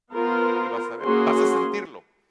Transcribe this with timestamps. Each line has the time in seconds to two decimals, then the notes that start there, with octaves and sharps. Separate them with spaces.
0.14 B3 F4 A#4 C5
1.03 A#3 C#4 F#4 G#4 C6